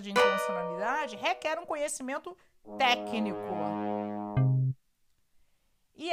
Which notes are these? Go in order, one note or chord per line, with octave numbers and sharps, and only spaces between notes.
B4 D5 D#5 A#5
G#2
C3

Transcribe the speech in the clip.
de inconstitucionalidade, requer um conhecimento técnico. E